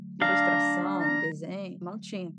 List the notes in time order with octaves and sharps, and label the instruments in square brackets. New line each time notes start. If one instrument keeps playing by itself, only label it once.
[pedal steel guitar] D4 F5 [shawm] A#5
[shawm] A#5